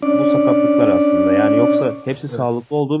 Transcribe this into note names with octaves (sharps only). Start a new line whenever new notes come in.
C#4 D4 D5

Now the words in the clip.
bu sakatlıklar aslında. Yani yoksa hepsi Evet. sağlıklı olduğu